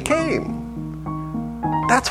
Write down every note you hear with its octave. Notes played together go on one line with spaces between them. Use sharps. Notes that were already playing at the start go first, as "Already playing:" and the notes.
Already playing: C3
D#6
D#3 C#6
A#3
D#3
D#3 C#6
A#3
D#3 G#5
A#5
C6